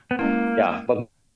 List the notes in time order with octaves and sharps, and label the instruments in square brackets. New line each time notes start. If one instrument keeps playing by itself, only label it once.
[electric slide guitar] B3
[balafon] G#3 C#4 E4 [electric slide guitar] A#3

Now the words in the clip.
ja, wat